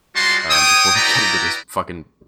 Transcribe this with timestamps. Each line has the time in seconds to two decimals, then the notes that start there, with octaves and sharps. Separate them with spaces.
0.15 G3 G#3 F4 F#4 A5 C6
0.50 C#5 G5 D#6
0.95 E4 F#4 B4 D5 G5 A#5